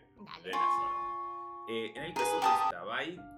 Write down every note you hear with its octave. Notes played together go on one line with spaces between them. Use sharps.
F4 G#5 C#6
G#4 B4 G#5 A#5
G4 A5 D#6